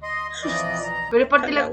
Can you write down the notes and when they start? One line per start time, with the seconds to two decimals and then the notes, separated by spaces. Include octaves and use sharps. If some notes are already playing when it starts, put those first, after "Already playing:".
0.03 D#5 C6
0.43 F2 E3 D5 D#5
0.84 A#5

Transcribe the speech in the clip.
Pero es parte de la la.